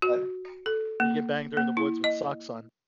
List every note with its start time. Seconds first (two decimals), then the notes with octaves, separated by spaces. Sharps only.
0.02 F#4
0.66 A4
1.00 A#3
1.57 A#3
1.77 E4
2.04 D#5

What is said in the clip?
But You get banged her in the woods with socks on.